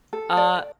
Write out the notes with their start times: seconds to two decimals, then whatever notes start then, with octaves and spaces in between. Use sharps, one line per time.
0.13 A4
0.37 D5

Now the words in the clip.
uh,